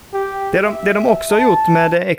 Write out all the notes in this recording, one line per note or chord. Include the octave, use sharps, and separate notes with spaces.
G4
E5
A5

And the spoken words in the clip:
Det de, det de också har gjort med